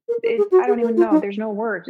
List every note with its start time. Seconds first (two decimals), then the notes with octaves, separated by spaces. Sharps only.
0.08 A#4
0.23 A#4
0.37 G#4
0.51 F#4
0.67 G#4
0.81 A#4
0.97 F4
1.10 D#4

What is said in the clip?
it. I don't even know. There's no words.